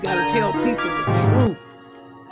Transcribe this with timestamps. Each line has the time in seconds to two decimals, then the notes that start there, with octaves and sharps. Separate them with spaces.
0.05 D3 A#4 A#5 G6 G#6 D#7
0.33 E5 A#5
0.54 D#4 F4 B4
0.78 D6 F6 G#6 B6
1.07 A2 C3 D#3 F3 G3 G#3
1.23 G#2 G3 A3